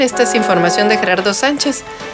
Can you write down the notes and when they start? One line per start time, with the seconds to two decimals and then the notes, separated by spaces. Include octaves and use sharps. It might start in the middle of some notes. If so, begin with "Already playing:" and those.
0.11 G#3 F#4 C#5 F#5